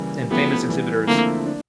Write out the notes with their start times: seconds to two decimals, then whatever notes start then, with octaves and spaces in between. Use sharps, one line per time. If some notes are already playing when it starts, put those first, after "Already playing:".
Already playing: C#3 E3 G3 A#3
0.31 F3 A3 B3 C#4 E4 G4
0.69 E3 G3 B3 E4
1.08 D3 F3 A3 A#3 C4 E4
1.46 D4